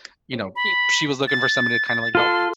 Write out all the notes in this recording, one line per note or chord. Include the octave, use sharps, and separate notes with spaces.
B5
A6
F4 A4 C6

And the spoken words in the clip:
you know, she was looking for somebody to kind of like help